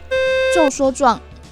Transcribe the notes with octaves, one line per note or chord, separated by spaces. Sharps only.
C5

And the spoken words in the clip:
皱缩状，